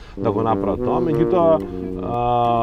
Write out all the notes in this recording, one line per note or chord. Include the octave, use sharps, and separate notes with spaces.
G2
G2
B2
A#2
G2
F#2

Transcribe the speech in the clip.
да го направат тоа, меѓутоа